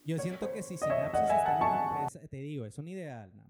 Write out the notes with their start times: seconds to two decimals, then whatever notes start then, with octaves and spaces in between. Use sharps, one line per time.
0.18 C#5
0.42 C5
0.82 D#5
0.90 C#5 E5
1.13 D#5 F#5
1.29 E5 G#5
1.45 F#5 A5
1.61 A5 C#6